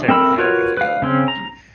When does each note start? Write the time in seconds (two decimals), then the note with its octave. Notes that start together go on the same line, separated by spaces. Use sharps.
0.08 C4 A4 A#4 B5 E6
0.38 F4 F#4 A#4 B4 C#5
0.77 B4 F5
1.02 C#3 C4 C#4
1.28 A#5